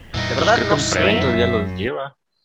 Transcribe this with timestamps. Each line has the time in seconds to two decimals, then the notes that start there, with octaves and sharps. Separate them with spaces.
0.14 F2 A#2 E3 G3 D#4
0.98 F#2 E5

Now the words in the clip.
La Pues verdad creo no que en sé. ya los lleva.